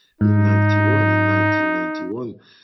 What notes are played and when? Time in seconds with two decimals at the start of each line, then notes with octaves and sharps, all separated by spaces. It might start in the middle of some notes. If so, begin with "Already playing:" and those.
0.21 G#2 D#4